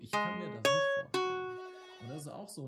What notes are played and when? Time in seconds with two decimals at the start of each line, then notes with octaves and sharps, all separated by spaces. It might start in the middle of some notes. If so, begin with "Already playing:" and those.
0.13 G#3
0.65 C#5
1.14 F#4